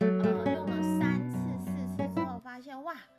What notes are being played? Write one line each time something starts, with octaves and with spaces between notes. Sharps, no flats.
F#3 A3
A3
F#2
C#4
F#3 D#4
B2
F#2
F#2
F#2 C#4
E4